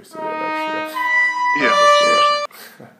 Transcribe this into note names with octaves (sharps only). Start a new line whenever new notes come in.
D#4
B5
D5